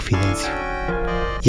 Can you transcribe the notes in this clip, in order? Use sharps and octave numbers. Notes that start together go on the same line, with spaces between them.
D4 E4 A4 D5 F5 G#5 C#6
C#4 F#4 G5 G#6
F3 F4 A#4 G#5
C5 D5 D#5